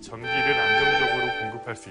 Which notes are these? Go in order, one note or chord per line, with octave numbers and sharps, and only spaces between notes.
A4 G5